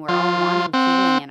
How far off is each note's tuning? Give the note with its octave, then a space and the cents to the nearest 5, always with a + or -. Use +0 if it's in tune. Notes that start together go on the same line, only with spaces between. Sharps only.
F3 +35 F4 +0
C4 +0 F#5 -20